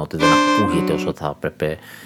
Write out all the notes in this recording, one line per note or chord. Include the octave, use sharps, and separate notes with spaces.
D4 C5
F#3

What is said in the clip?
ότι δεν ακούγεται όσο θα έπρεπε